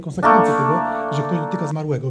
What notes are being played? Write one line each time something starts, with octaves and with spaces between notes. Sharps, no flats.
A3 A#3 D4